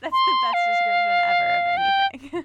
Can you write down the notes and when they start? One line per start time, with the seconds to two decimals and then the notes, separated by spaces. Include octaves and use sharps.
0.12 C6
0.53 F5
1.77 G5